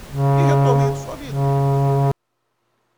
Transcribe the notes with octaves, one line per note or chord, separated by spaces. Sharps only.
C#3
C#3